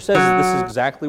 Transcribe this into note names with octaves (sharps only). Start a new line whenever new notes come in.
F#3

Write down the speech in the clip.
says is this is exactly